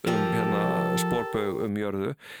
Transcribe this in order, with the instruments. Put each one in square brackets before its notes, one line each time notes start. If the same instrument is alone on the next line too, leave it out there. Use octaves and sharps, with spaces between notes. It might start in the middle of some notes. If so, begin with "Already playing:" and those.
[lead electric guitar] F3 [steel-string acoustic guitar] G4 A#4 [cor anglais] A4